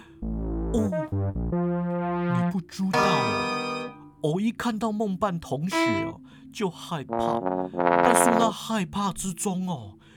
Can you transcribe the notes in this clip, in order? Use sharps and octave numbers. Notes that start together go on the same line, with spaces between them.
A1
G2
D#4
G2
A#1
F3
D#3 G3 B3 G5 D#6
E4
A#2
F#2
F2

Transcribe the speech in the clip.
哦，你不知道哦，我一看到梦伴同学哦，就害怕。但是那害怕之中哦，